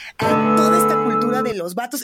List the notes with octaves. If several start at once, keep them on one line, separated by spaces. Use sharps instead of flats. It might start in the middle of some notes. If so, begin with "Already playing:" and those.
D3 A3 B3 G#4 A4 B4 D#5 E6